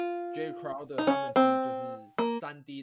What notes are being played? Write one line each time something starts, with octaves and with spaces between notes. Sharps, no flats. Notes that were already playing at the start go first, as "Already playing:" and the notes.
Already playing: F4
D#4
C#4
C4
A#3